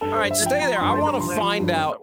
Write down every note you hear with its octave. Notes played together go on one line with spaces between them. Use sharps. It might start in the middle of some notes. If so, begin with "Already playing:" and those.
G2 A4
C5
G2
E5
F3
G5
F3 A#5
G2 C6
C6
G2
A#5
F3 C6
F3
G2